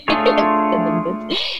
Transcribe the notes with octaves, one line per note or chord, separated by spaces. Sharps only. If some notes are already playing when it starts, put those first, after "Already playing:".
A3 D4 F4 G#4 C#5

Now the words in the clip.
la petite anecdote.